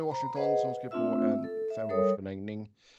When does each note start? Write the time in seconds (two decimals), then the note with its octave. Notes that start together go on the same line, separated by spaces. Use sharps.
0.11 C5 A#5 B5
0.36 G#4 B4 C5 D#5 F#5
0.91 A3 C4 D4 F4 E5 E6
1.44 A4
1.70 E5
1.89 G3 A4 A#4 C#5 D#6